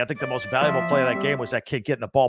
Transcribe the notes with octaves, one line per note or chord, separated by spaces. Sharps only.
D5
F3 E5
C4
G3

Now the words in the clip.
I think the most valuable play of that game was that kid getting the ball